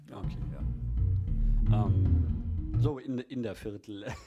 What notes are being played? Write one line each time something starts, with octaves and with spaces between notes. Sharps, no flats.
C#3
D4
A#1
F#2
C4
D1
A2
F#2
E2
A#3
D#4
A#2